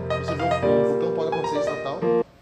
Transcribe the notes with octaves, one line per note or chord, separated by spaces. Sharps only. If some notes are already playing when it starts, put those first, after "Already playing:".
Already playing: F2 C3 G3 A#3
D#5
D#5
F5
D#5
A#2 G3 A#3 D5
G#5
A#5
D5
D#5
F3 A#3